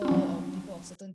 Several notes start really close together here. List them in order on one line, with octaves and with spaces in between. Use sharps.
F4 C4 C#4 F3 F#3